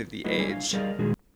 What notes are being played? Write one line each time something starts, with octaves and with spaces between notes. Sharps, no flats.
F#3 A3 E4 F#4 D#5
G3 D4 C#5 G#5
F5
G3 G#4 A#4 D5 D#5 F5
A#2 D#3 G#3 D4 F#4 G#4